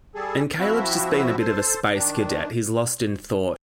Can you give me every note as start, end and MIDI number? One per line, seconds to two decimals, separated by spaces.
0.15 0.42 55
0.15 0.42 68
0.15 0.42 69
0.59 1.36 53
0.59 1.36 60
0.59 1.36 64
0.59 1.36 66
0.59 1.36 76
1.39 1.80 69
1.39 1.80 72
1.94 2.49 51
1.94 2.49 62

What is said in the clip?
And Caleb's just been a bit of a space cadet. He's lost in thought,